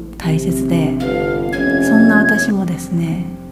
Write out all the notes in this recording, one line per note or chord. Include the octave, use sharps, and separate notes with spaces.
C3
G1 B3 F5
F1 C#4 G#6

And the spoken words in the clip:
大切でそんな私もですね